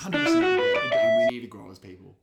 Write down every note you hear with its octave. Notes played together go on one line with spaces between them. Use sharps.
D4
E4
F#4
B4
D5
E5